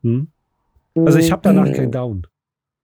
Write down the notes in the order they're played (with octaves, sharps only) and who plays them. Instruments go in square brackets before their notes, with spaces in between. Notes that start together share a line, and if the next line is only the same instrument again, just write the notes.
[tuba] E3
C2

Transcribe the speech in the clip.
Hm? Also ich habe danach Mhm. keinen Down.